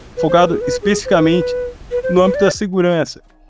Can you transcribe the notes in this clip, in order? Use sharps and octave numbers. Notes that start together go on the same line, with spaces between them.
B4
C5
B4
G#4
B4
G#4
C5
B4
B4
C5
B4
D5